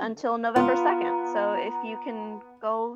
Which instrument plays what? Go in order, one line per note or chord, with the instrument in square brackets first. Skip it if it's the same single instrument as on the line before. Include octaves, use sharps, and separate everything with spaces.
[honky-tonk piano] B3 [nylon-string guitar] F4 [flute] A#5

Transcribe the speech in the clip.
until November 2nd. So if you can go